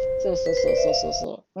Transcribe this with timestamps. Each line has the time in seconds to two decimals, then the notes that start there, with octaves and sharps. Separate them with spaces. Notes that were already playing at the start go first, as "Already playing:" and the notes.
Already playing: C5
0.46 B4
0.57 C5
0.68 D5
0.77 E5
0.88 F5